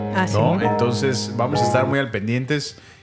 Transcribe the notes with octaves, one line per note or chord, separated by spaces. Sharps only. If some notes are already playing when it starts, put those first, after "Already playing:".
Already playing: G#2 A#4 C#5
G#2 A#4 D#5 F#5 A#5
G#2 G#4 B4 D#5 G#5
A#2